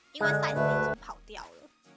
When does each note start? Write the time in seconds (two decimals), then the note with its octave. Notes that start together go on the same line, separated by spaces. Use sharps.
0.21 D3 G#3
0.56 D2 D3 A3 B4